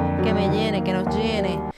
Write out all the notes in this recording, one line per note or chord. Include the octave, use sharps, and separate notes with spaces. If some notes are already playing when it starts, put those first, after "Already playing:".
Already playing: F2 D3 A#3
F#3
D#3
A#3
D#2
G3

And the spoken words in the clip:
que me llene, que nos llene.